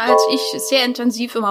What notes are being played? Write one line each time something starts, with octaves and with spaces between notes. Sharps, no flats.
A4 C5 D#5 G5 B5 C#6